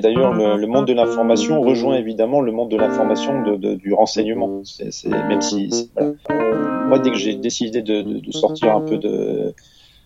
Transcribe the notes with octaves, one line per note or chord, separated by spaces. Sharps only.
F3
G3
F3
G3
G#3
A#2 A#3
G#2
A#2
C3 A#3 D4
G#2
G2
F2
G2 A#3 D4
G2
G#2
A#2
D3
D3 D#4
F4
D#3 C4 D#4
D3
D3
C3
A#2
C3
G2
G#2
D#3
D#3
D#3 D#4 G4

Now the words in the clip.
d'ailleurs, le, le monde de l'information rejoint évidemment le monde de l'information de, de- du renseignement. C'est, même si, voilà. Euh, moi, dès que j'ai décidé de, sortir un peu de,